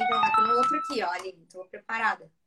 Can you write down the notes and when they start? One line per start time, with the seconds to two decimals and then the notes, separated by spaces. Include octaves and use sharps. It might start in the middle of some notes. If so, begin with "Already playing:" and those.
0.01 F#5
0.12 D#6
0.23 A5
0.34 E6
0.45 E6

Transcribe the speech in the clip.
Então, tenho outro aqui, ó, ali, tô preparada.